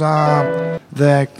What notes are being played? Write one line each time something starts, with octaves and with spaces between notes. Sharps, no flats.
E5
C#3 B4 D5
E3